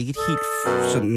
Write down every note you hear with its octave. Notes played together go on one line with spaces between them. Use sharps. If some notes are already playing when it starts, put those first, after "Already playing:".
A4 D5 D#6
F#2 B2 F#4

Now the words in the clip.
ikke et helt sådan,